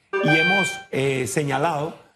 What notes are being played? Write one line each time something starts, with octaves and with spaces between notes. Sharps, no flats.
G4
D5
G5